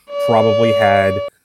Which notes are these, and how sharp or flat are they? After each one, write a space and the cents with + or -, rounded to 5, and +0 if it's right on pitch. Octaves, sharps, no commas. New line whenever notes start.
D5 -45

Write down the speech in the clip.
probably had